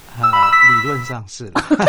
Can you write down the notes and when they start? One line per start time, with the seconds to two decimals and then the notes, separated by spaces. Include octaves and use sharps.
0.23 E6
0.33 B5
0.43 E6
0.53 B6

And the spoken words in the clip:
呃，理论上是啦，